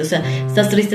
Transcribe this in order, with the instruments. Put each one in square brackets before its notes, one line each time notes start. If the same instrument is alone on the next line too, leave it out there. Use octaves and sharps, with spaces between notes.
[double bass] C3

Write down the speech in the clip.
O sea, ¿estás triste?